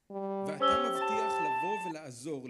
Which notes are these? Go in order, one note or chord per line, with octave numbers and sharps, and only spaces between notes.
G3
C#4 G4 C5 E6 G7
A5